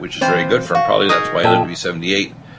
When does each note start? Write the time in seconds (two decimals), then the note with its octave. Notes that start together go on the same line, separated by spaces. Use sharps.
0.21 E3 C4 F4 C5
0.75 F#4 F5
1.09 D#4 G#4 A#4
1.43 A#2 A4 E5 G5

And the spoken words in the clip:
which is very good for him. Probably that's why he lived to be 78,